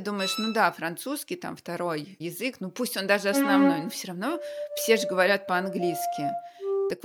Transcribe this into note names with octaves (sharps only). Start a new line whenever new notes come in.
E6
C#4
D5
D5
D5
F5
G4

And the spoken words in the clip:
думаешь, ну да, французский там второй язык, ну пусть он даже основной, но все равно все же говорят по-английски. Так